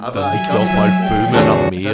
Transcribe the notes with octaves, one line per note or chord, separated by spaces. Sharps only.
F#3 E5 G#5
G#5
D#3 F3 A3 G5
E2 C#3 F#4 A5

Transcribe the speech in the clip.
Aber da liegt ja auch mal Böhmen dass, am Meer.